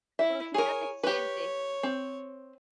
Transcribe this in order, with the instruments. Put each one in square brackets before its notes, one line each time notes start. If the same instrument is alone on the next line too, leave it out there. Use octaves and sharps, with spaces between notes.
[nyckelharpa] E4 [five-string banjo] E5
[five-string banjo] G#4 A#4 [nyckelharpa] C#5 G#5
[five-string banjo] G4 B4 [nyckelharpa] C#5
[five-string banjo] C4